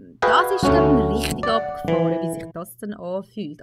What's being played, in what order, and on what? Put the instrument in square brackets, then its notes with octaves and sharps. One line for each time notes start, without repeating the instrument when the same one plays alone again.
[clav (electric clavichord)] F#4 G#4 B4 D#5 F5 G5
D2 A3 C#4 F#4
D5 F#5
E3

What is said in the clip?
das ist dann richtig abgefahren, wie sich das dann anfühlt.